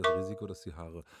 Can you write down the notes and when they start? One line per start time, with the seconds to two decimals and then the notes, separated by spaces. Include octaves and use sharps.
0.04 A#4 E5 C#6 D6